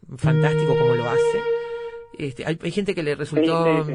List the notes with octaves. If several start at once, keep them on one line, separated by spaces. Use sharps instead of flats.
D#3 A#4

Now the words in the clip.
fantástico como lo hace este, hay, hay gente que le resultó Sí, sí, sí.